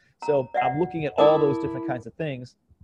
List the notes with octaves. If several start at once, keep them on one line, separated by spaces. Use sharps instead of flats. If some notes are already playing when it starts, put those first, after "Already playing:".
A#5
D5 E5 F#5
E4 A#4 A5 D6 D#6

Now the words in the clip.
So I'm looking at all those different kinds of things.